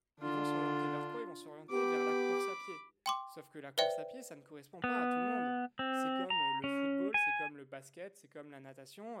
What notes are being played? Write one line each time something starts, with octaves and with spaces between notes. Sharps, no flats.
D3 D4 F4
B3 G4 B5 D6
G5 C6 D6
B4 C5 D5 E5 G5
B3
C4
A#5
C#4
G#5